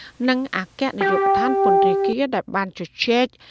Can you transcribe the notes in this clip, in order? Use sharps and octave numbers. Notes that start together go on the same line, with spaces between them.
G4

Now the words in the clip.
និងអគ្គនាយកដ្ឋានពន្ធនាគារដែលបានជជែក